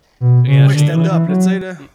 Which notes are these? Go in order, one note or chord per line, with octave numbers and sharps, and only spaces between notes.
B2
C#3
D3
E3
E3
F#3